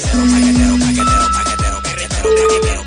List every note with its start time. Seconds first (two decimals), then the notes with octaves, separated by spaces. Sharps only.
0.13 B3
1.00 E6
2.25 A4
2.45 D#6